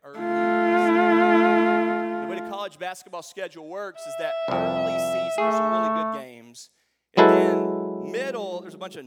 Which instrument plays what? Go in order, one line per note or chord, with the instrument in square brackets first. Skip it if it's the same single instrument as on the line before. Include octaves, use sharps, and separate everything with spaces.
[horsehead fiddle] A3 F4
[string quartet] E5
[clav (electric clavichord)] C2 F2
[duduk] A3 [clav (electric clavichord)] G#4
[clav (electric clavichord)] F#3 G#3 E4 A4 B4